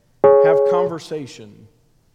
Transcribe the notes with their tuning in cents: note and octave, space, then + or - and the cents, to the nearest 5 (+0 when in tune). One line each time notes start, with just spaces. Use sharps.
G#4 +0 C#5 +0